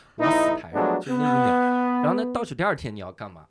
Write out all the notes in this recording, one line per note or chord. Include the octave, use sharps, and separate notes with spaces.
A#1 D#4 E4
F3 F#3 G#3 A3 B3 D4
B3